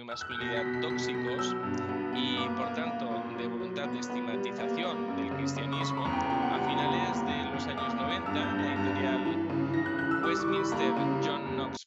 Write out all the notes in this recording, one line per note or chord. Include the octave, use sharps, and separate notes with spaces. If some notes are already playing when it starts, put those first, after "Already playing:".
E6
F#6
G6
B2 A#6
B6
B2
B6
B2 B6
B6
B2 A#6
G6
F#3 E6
G2
B3
B3
A#3 D6
A#3
A#3
A#2
F#3
F#3
B3
B3
G3
A#3
A#3
F#2
C#3
C#3
C#6
C#3 B5
A#5
E2
G5
A#2 G5
F#5
G3 G5
A#5
A#3 B5
A#3
E2
E2
A#3 D6
E2
D6
G2 E6
G6
G2
A#6
G2
F#3
E3
C#3
E3 A#6
F#6
E3 F#6
E6
G3 D6
C#6
G3
B5
A#3 A#5
C#3
G3
E2